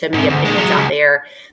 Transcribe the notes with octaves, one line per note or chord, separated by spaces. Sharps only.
G#2 C3
D2
A#2 G#3
F#3 G#3
C#2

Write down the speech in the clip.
so many opinions out there